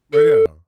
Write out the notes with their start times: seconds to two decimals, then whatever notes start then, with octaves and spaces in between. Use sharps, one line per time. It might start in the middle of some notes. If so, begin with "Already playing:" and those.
0.13 A4